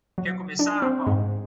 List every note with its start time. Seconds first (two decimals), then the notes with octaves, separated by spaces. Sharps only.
0.18 F#3
0.59 D4
0.82 C4
1.07 G#2